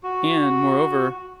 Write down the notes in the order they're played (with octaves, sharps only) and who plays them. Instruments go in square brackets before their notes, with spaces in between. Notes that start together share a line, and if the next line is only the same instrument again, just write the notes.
[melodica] F#4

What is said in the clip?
And moreover,